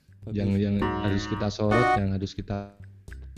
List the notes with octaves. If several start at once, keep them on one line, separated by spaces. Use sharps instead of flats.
G#2 F#3
D4 F4 F#4 D#5 F#5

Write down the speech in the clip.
Yang Bagus, yang Arman. harus kita sorot yang harus kita